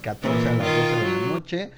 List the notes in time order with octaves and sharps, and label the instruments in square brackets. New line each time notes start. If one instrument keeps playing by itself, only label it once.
[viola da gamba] A#2 E3
D#3 F4
F#3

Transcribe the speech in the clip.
14 a las 12 de la noche.